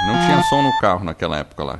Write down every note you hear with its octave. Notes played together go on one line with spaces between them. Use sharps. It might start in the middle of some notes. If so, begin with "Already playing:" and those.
Already playing: G#5
F3
A5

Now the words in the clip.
Não tinha som no carro naquela época lá.